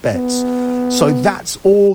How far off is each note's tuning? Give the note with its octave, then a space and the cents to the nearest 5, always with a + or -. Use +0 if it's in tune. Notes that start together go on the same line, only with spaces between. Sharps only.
B3 +10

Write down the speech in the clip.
bets. So that's all